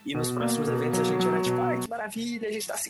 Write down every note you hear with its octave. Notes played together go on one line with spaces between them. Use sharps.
B2
A#3
B2
F#3
F#3
B2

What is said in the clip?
E nos próximos eventos a gente era tipo, ai, que maravilha, a gente tá se